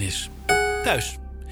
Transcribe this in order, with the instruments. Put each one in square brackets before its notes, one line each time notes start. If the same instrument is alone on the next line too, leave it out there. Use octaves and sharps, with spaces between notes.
[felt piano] G#4 [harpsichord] F#5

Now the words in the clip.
is. Thuis,